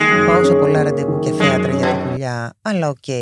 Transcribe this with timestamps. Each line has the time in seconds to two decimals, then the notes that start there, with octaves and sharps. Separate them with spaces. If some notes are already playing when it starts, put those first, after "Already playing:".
Already playing: F#2 D#3 G#3 A#3
0.11 F#2
0.43 C#4
0.76 A#3
1.08 D#3
1.40 F#2 G#3
1.72 C#4
1.83 B2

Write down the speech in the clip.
πάω σε πολλά ραντεβού και θέατρα για τη δουλειά, αλλά οκ,